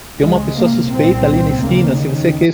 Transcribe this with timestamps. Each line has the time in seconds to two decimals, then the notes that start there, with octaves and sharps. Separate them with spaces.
0.18 C#2 C3 G#3
0.54 A#3
0.89 C2 A#2 C4
1.60 D#2 C#3 A#3
1.95 D#3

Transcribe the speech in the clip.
tem uma pessoa suspeita ali na esquina, se você quer hum.